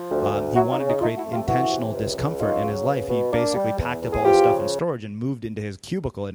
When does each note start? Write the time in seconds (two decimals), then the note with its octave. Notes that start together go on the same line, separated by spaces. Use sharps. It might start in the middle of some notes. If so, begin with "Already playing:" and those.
Already playing: F3
0.10 D2
0.33 D2
0.55 F#3 E4 F#4
0.71 D#4 F4
0.79 C#3
0.86 C#4 D#4
1.01 A3 D#4 F4
1.17 E4 F#4
1.25 F2
1.33 F4 G4
1.48 E3 E4 F#4
1.71 C3
1.95 C#2
2.17 C#2
2.40 F#3 D#4 F4
2.63 C#3
2.87 B2
3.09 B2
3.32 A#3 D4
3.56 G3
3.79 E2
4.02 E2
4.13 G#4
4.24 F3 F4 G4
4.48 C#3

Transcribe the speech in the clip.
um, he wanted to create intentional discomfort in his life. He basically packed up all his stuff in storage and moved into his cubicle in